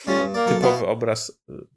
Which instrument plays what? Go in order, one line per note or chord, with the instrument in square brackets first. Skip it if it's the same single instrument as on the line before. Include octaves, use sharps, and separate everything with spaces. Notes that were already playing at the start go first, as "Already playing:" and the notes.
[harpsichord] A2 G3 F4 [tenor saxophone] C#4
[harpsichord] G2
[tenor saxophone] A#3 [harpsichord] D5
[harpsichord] B1 A4
[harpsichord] B2 E4 F5 [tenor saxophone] B3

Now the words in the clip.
typowy obraz y,